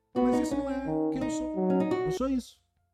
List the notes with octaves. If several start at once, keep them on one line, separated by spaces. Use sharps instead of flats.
B3 F#4
D#4
C#4
D#3
D#4
F#3
C#4
D#4
F#4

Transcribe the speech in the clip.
Mas esse não é quem eu sou. Eu sou isso.